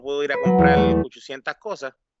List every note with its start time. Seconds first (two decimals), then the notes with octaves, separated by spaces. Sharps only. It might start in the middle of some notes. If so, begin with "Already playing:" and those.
0.34 B4
0.45 F#3
0.58 E2
0.77 A3